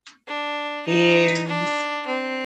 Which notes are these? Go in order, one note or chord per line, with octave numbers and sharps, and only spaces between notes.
D4
D#4
D4
C4